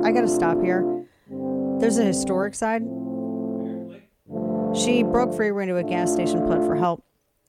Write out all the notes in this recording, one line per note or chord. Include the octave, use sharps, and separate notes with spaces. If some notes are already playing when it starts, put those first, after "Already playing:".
Already playing: C3 A3 D4 F4
G2 D3 G3 C4
A2 F3 A3 C4
G2 D3 F3 A3 F4
A2 A3 D4 F4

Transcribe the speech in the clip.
I got to stop here. There's a historic side. Apparently. She broke free, ran to a gas station, pled for help,